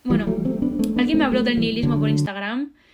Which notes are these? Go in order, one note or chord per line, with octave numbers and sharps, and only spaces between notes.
E3 G3
F#3 A3
A3 C4
B3 D4
A3 C4
B3 D4
A3 C4
F#3 A3
E3 G3
D3 F#3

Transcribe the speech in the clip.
Bueno, alguien me habló del nihilismo por Instagram